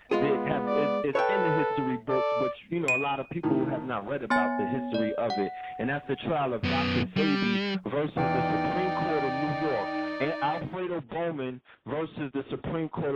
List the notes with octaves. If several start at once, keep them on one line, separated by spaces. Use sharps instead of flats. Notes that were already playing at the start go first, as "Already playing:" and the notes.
G#3 B3 F4 G#4
D5
A4 B4 C#5 E5 G5
A4 D5
D#7
A2 D#3
B3 C#5 G#5 A6
D5
F#5
F#2 B3
G3
E2 D#4 D5 G5